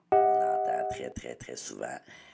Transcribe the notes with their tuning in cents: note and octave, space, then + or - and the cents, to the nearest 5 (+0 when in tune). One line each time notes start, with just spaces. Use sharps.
G4 +20 D#5 +25 F#5 +0